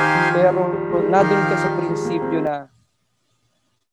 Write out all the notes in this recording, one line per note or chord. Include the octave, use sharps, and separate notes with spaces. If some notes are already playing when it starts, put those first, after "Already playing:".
Already playing: D#3 D#4 G4 C5 F5 G#5
F3
F3
G3
G3
G#3
G3
D#3 D#4 G4 A#4 F5
F3
G3
G#3
A#3
C4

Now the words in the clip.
Pero nadun ka sa prinsipyo na